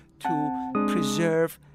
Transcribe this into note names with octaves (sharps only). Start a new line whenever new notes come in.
C4 F#5 A5
G#3 D4 D#6